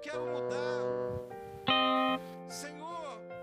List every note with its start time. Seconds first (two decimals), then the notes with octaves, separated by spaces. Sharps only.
0.14 B2
1.68 C4 D#5